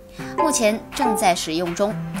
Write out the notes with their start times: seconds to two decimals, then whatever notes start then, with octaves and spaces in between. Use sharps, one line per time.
0.38 F#4 D5 A5
1.01 D4 A4 F#5 A5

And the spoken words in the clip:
目前正在使用中。